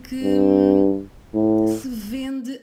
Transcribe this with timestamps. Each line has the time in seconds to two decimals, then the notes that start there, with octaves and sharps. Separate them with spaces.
0.23 G2
1.35 A2